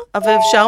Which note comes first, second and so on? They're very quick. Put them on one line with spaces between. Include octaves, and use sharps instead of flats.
E5 G#4 A5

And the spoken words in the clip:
אבל אפשר